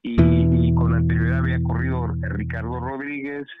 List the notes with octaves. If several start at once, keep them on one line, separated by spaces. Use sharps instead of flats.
E2 B2 E3